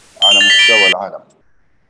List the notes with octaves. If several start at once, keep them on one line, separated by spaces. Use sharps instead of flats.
G7
F7
A6
B6
D7